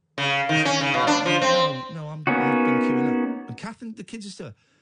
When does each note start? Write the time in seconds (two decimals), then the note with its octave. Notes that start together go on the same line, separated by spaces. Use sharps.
0.18 C#3
0.49 D#3
0.65 C#4
0.81 C#3
0.94 B2
1.07 D4
1.26 F3
1.42 C4
2.27 A#3 B3 C#4 D#4 F#4